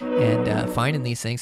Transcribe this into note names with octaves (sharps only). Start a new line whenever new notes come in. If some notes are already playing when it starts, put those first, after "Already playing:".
Already playing: F#3 B3 D#4
B4
A4